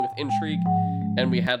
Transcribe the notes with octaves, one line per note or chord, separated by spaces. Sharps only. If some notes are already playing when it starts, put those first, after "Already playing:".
Already playing: G5
A2
G#3 G5
F3
G#2 F#5
C#4
G#3
F3